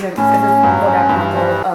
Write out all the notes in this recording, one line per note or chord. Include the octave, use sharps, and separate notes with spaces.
A2 C#4
C#4
G2 F#3
C#4
G2 E3
G3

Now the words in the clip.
že Vodák na to